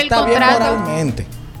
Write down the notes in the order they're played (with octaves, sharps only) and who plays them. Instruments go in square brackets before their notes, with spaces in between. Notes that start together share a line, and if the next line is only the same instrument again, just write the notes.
[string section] A#2 [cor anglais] G#3 [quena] E5 [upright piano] F5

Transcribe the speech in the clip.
el está bien contrato. moralmente.